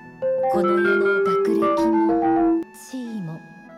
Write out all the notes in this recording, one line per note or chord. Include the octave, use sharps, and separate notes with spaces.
C5
C5
G5
F4
E6
F4
G6
G4 F6
G4 F6
G4
E6
G4
E4
D5 D6
E4 A#5
E4 A5
A#4 F5
E4 G5
E4 F5